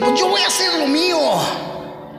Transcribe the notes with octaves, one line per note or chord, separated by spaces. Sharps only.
G#4 B4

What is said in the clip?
pues yo voy a hacer lo mío.